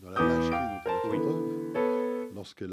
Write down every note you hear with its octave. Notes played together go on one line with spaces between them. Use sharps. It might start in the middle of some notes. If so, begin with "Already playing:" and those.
E2 B3 D6 D#6 G6
F5 G5 D6 D7
A#4 C5 A5
D3 E3 B3
B3 A4 C#5